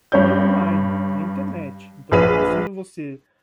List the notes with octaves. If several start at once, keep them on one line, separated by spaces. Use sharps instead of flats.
G2 C#4 G6
A#1 G#4 B4 B6 D#7